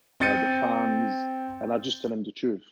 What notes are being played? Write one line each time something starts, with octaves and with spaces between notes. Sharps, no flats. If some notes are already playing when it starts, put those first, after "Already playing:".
C4 G6 A6 C#7 D#7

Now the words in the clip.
uh, the fans, and I just tell him the truth.